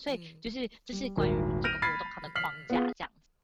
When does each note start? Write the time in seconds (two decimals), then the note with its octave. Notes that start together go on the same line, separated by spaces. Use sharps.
0.92 G3
1.17 D#1 G#1 A#4
1.64 F6 G6 A#6 D7 D#7 F7
1.82 B5 F6 G#6 A6 B6 C7
2.36 F6 B6 C7 F#7
2.70 B3 F4 G#4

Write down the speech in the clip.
所以就是这、就是关于这个活动它的框架这样子。